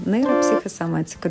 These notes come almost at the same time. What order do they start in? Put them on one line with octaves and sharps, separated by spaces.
D4 C5 D5 F4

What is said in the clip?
Нейропсихосоматика.